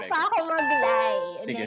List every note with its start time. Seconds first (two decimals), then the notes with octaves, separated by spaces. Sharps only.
0.59 A5
0.70 A5
0.82 C5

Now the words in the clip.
pa ako maglay. Sige,